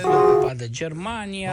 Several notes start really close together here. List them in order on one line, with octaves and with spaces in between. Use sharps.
F#4 G#4 F4